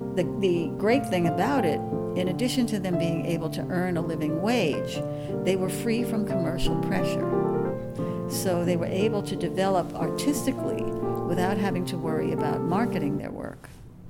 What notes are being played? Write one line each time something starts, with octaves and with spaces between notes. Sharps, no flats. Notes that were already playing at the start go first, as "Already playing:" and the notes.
Already playing: C3 G3 A#3
C3
G3 A#3
A2 F5
F3 A3 F5
A2 G5
F3 A3
D3
A3
D3 E5
A3
C3
F3 A3
C3 D5
C5
F3 A3
C5
D3 D5
G3 A#3
D3
G3 A#3
C3 E5
E3 G3 A#3
C3 D5
F4
E3 G3 A#3 G4
A4
A#4
A#2 C5
F3 A3
A#2
F3 A3
D3 A#4
F3 A3
D3
F3 A3
A#2 F4
E4
A3
F4
A#2 G4
A3
C3
G3 A#3
C3 A4
G3 A#3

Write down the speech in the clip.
the, the great thing about it, in addition to them being able to earn a living wage, they were free from commercial pressure. So they were able to develop artistically without having to worry about marketing their work.